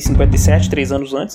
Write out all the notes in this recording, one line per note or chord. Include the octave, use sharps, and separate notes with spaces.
C3
E2
G2
F#2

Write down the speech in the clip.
57, três anos antes.